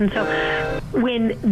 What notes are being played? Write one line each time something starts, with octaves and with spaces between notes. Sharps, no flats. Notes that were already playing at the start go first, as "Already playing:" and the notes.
D#3 C#4 E4 G#4 C5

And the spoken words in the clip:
And so when